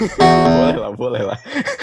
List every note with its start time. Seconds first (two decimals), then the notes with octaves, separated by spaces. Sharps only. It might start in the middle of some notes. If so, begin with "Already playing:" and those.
0.20 E2 F#4
0.45 E2